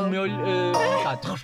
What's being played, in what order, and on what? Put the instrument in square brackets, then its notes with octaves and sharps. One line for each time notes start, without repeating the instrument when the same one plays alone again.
[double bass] B2 D4
[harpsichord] C#5 D#5 F5 [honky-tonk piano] A#5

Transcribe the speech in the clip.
comeu-lhe uh, metade.